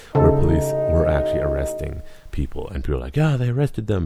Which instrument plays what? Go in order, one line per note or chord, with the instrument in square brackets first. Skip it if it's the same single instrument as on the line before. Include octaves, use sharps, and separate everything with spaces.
[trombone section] A1 D#4 [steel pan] C#3 A4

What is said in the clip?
where police were actually arresting people, and people are like, yeah, they arrested them.